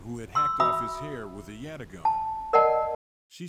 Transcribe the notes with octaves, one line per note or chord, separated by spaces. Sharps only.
C6 E6
F#4 E5 B5 D#6 E6
A5
A#4 D5 D#5 F#5 A5